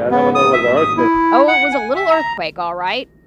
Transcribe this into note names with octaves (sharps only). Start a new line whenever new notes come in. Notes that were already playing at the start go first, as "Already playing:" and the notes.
B3
D#6
E5
D#6
E4
F#5
G#5
E5
A#5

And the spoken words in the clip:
I never knew it was an earthquake. Oh, it was a little earthquake, all right.